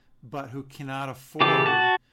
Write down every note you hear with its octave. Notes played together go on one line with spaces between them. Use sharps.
C#3 E3 G4 A4 D6
F#4 A5